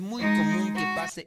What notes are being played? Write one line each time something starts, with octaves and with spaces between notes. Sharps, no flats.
G#3 D#4
F#4